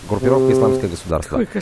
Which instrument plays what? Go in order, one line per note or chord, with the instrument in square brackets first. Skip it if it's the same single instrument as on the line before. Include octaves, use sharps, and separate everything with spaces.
[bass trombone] C3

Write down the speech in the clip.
группировка «Исламское государство».